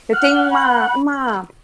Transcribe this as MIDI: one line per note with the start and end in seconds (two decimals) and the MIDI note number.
0.13 0.95 78
0.13 0.49 89
0.51 0.85 83
0.88 0.98 83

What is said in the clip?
eu tenho uma uma